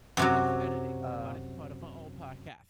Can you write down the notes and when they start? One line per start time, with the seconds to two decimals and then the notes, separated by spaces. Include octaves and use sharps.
0.17 F#2 C3 F#3